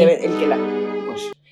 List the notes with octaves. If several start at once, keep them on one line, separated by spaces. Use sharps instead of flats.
G3 B3 D#4 A4
G#4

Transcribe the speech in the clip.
de ver. El que la. Pues.